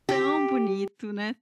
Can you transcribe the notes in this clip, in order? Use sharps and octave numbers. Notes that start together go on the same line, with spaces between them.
G4